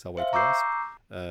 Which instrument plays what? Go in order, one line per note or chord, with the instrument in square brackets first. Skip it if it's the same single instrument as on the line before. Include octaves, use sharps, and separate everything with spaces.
[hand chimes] C5 E5 F5
A#5 C#6 D6 E6 G6 C7